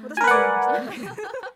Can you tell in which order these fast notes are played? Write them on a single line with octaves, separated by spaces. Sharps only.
G#5 A#4 B4 F#5 D5